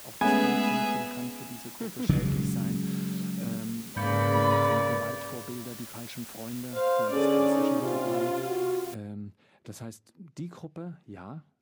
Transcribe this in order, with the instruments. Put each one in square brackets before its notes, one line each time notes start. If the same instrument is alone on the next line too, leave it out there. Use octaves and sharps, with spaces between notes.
[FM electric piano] G#3 A3 C#4 [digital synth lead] B3 [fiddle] G#4 E5 [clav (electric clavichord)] G#5
[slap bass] C#3 F#3 G#3
[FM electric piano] G#2 G6 C#7 [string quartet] C#3 B4 [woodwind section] A#3 D5 [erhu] B5
[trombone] C5 [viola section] F5
[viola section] D3 G#4 D5 [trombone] C#4
[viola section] D#4
[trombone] C3 [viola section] F4
[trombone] F#4